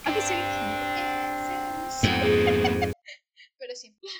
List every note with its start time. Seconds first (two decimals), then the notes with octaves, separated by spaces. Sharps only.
0.06 C4 D4 G4 G5
2.03 F2 G#2 A3 B3
2.22 A#3 B3 F4 G#4